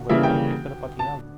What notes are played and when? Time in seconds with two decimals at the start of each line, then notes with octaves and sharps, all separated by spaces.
0.09 C#3 E3 G3 A#3 E5
0.23 G5
0.99 A5